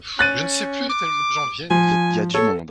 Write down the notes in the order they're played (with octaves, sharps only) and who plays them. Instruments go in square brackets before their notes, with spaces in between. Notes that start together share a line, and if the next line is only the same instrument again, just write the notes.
[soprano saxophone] C#4 [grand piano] F#6 A6 D#7
[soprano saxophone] D6
[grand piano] F3 [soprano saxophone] G#5
[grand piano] A4 [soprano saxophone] C#5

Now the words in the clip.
pff, Je ne sais plus tellement de gens viennent. Il y a, il y a du monde.